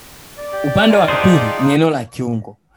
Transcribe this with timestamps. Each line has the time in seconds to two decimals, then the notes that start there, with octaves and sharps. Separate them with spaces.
0.37 D5
0.53 G4
0.90 F4 A#4 G#5
1.08 D4 D#4 F4 G4 G#4 C5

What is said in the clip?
upande wa pili ni eneo la kiungo.